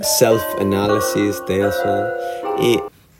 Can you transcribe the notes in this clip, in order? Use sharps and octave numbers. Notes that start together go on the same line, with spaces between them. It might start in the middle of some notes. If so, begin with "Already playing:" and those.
D5 D#5 A5
F4 C#5 C6
C#4 F4 A#4 C5 C#6 D6
F4 C5 C#5 F5 E6
B4 C5 F#5
E4 G4 G#4 G5 A#5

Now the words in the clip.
self-analysis de eso. Y